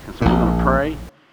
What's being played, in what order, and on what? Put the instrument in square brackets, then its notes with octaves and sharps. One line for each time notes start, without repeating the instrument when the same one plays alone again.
[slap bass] A#1 A#2